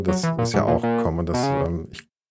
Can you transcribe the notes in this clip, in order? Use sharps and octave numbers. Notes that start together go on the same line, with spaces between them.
F#3
E3
A#2
G#2
A#2
A#2
B2
C#3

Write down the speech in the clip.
Das ist ja auch gekommen. Das, ähm, ich